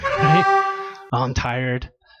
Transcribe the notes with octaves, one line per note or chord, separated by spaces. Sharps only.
C#5
D5
G4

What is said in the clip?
right? Oh, I'm tired.